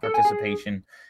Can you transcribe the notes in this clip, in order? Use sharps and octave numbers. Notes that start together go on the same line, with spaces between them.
A4
G#5
G#4